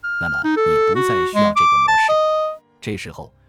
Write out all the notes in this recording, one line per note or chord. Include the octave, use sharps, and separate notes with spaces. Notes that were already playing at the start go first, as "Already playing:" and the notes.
F6
D#4
A4
F#4
G#3
D6
A5
D#5